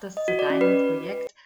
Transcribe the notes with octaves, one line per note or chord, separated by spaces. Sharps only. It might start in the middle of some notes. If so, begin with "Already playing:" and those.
D#5
F#4
D5
C#4
B4